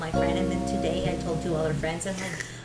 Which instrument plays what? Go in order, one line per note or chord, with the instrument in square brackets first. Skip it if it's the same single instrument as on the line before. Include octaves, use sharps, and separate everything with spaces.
[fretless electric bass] C2 [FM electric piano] A#4 C#5 F5